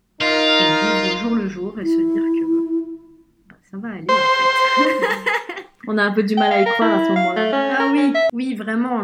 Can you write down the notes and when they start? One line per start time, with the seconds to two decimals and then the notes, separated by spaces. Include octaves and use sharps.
0.21 D#4 F4 A#4
1.83 E4
4.09 C5
6.38 G5
6.51 F5
6.66 A#4
6.81 E4
7.16 F5
7.36 A3
7.53 C#4
7.80 A#4
7.97 C#4
8.15 E5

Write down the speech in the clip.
et, vivre au jour le jour et se dire que bah, ça va aller en fait. On a un peu du mal à y croire à ce moment-là. Ah oui, oui, vraiment.